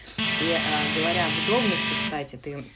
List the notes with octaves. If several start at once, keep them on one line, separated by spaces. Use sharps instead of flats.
G3 A3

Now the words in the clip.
И а, говоря об удобности, кстати, ты